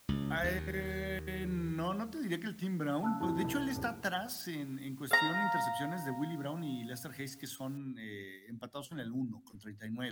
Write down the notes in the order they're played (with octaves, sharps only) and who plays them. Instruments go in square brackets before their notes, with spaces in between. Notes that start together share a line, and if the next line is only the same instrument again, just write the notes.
[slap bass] C#2
D#2
[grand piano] C#3 [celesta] A5 E6 F#6
[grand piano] F2 G#2 G3 [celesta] E4 A5
[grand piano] C2
D#1 F3
[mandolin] F5 A#5